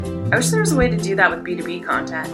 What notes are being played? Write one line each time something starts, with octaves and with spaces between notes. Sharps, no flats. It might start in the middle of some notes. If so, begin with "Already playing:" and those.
Already playing: F2
E3
E3